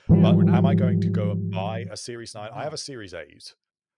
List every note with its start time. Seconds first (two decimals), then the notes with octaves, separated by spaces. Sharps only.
0.09 G#2 E3 F3 G3